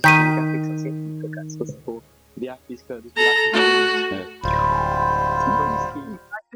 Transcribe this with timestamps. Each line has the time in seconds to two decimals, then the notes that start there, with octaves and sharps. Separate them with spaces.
0.04 D#3 G6 B6 D#7
3.16 A4 A#5
3.51 A3 F#4
4.44 D1 G3 F4 C5 B5